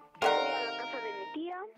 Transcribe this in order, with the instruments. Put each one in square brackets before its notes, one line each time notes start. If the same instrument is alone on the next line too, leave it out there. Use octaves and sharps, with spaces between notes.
[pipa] C3 D#3 F#5 [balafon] A4 D5 [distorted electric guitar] A#4 [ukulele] F5 A#5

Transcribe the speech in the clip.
Fui a la casa de mi tía